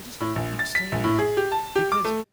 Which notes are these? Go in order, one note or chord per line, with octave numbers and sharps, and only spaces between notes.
A2
A#1
A6
B6
A#1
A2
G#4
G4
A5
G4
D6
A3